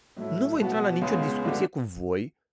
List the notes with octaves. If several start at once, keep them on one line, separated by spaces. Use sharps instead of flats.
A2 F#3 A3 E4
B2 F#3 B3 F#4
C#2 C#3 G#3 B3
D3 A3 D4 F#4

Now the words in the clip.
nu voi intra la nicio discuție cu voi